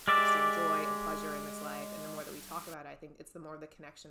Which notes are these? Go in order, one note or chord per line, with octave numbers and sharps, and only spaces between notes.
G#3 G4 D5 E5